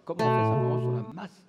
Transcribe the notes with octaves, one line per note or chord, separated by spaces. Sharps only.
B2 A3
A2
C#3
B2
B2